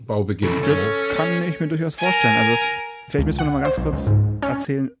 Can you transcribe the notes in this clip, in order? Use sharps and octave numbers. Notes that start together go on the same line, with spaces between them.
C#3 E3 A4
C#4
C#4
A#4 G#5
C#2
F#5
C5
B1
C#2
G#2
C#4